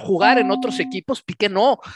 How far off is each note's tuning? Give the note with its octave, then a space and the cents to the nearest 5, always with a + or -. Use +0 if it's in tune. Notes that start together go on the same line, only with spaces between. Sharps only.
C4 +0 F#5 -15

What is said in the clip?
jugar en otros equipos, Piqué no,